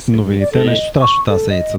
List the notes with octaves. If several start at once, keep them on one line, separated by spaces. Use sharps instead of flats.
D5
A4
D#5
C#6
A4
D#5